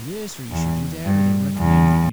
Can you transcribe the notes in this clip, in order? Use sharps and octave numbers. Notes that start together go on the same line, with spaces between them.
E2
G2
E2